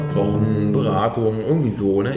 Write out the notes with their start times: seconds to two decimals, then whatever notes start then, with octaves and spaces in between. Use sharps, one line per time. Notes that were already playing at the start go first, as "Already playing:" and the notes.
Already playing: D3
0.19 G#2
0.51 G#2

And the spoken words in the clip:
Kochen, Beratung, irgendwie so, ne?